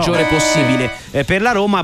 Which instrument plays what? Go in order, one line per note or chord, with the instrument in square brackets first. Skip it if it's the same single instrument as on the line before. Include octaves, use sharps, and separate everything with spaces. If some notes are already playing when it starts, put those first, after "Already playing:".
[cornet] D#4 [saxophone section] E4 D5 D#5 [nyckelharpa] F#5 B5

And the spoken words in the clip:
peggiore possibile eh, per la Roma.